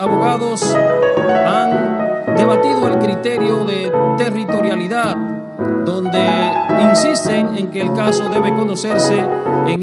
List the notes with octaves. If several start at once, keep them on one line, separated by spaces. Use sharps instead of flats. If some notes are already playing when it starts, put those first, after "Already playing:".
C#3 E3 G#3 A4
C#3 E3 G#3 G#4
E5
D#5
B4
C#5
D#3 F#3 A3 C#5
F#5
E5
F#5
D#3 F#3 A3 E5
D#5
B2 A3 C#4 E4 D#5
A4
B4
A4
G#4
B2 A3 C#4 E4 F#4
C#3 E3 A3 G#4
B4
C#3 E3 A3 A4
D#3 A3 E4 D#5
D#3 A3 E4
A2 F#3 B3 E4
F#5
A2 F#3 B3 E4 E5
G#5
A5
G#5
D#3 F#3 A3 D#4 E5
E5
D#5
D#3 F#3 A3 D#4
C#3 F#3 A3
G#4
G#4
C#3 F#3 A3 A4
C#3 F#3 B3 E4 D#5
G#4
F#4
G#4
C#3 F#3 B3 E4 A4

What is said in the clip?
abogados han debatido el criterio de territorialidad donde insisten en que el caso debe conocerse en